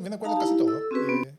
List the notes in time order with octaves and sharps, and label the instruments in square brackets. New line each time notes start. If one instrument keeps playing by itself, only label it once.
[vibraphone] D#4 F5 A5 A#5
E4 G4
A4 E6
C4 C#4 F#4 G#4 B4
B3 C4